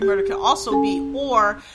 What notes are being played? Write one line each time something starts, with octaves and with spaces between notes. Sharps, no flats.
G4
C#4 A4 G#5